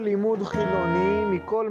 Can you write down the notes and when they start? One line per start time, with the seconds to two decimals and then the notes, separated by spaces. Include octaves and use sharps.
0.53 E2 C#4 A#4 E5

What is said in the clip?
לימוד חילוני מכל